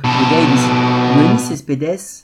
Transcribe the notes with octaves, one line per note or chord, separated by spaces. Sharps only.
B2 A4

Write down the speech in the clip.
le gars il décide. Ioannis Cespedes,